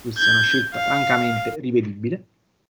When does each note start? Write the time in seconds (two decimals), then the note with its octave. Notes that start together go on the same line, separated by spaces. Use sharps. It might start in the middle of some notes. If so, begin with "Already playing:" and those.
0.18 G6 G#6
0.74 F5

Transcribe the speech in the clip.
Questa è una scelta francamente rivedibile.